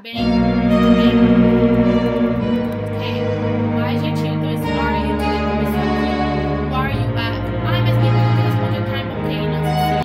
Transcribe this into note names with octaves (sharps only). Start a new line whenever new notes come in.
B1 B2 F#3 A#3 F5
D#5
D5
G#1 G#2 D#3 A#3 B4
B4
D2 D3 G#3 A#4
G#4
F#4
A#1 G#2 F3
G#4
D#2 D#3 G#3
F#5